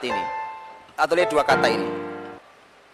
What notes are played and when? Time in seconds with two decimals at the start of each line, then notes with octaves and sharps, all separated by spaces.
0.10 C5 A5
1.20 A4 E5
1.49 G2 D3 F3 A#3 G5 F6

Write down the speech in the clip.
ini atau lihat dua kata ini.